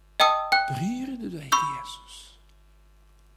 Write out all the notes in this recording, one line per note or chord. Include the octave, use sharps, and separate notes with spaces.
D#5 G5 A5 D#6 E6
G5 F#6
B5 C#6 E6 G6